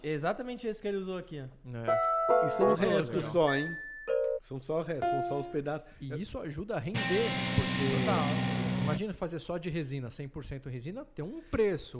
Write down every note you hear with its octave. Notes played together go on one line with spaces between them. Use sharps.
E5 F#5
A3 B4 F5
F#4 G#4 B4
A6
A#4 C5 D5
F4
B1 C4